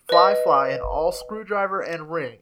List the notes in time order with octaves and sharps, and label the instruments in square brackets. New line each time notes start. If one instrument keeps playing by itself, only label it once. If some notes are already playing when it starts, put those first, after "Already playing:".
[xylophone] B4 D#5